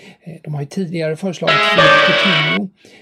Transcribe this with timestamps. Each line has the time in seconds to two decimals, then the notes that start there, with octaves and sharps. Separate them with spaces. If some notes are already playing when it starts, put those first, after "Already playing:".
1.48 G#3 E5
1.78 D#3 C#5 D5
1.96 E4 F#4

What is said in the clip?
Eh, de har ju tidigare föreslagit Philip Coutinho